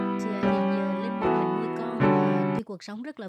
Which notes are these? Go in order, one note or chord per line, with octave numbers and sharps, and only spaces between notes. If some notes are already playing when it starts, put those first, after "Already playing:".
Already playing: G3 B3 E4
G3 C#4 G4
E3 B3 F#4 A4
D3 G3 C#4 F#4 A4